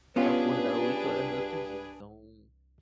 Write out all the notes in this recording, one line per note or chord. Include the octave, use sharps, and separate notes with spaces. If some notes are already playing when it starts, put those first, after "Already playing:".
G2 B3 C#4 D4 F4 G#4 B4